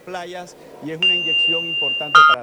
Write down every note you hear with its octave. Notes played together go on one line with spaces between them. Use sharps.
F7
D#6 F6